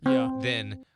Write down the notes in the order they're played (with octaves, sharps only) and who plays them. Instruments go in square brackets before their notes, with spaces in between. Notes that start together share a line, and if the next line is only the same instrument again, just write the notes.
[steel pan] C4